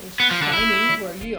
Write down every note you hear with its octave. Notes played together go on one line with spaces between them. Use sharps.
B3
F3
D3
E4